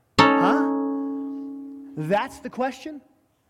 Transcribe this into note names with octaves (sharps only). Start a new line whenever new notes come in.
C#4 D#4 A4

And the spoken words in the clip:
Huh? That's the question?